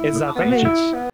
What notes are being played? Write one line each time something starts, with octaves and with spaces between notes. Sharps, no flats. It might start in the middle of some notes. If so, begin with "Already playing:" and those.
Already playing: E4
B3
F#4
E4
B3